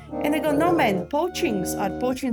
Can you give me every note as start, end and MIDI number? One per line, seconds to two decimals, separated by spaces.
0.10 0.42 58
0.10 0.42 60
0.10 0.42 62
0.10 0.42 63
0.42 1.01 39
0.42 1.01 46
0.42 1.01 50
0.42 1.01 51
0.42 1.01 53
1.25 2.12 39
1.25 2.12 78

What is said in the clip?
And they go, No, man, poachings are poaching